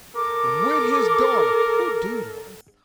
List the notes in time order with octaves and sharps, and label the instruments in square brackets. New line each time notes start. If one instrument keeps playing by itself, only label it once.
[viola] A4 [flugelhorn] A#4 [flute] D6